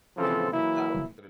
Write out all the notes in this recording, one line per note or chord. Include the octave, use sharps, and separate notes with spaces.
C#3 E3 F3 C4 A4
E3 F#3 A#3 E4